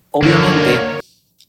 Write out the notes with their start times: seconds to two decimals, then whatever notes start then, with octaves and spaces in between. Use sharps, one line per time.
0.22 D3 D#3 A#3 F#4 A#4 C#5